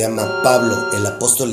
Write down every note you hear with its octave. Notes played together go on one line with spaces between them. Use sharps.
F#3 F6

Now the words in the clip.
llama Pablo, el apóstol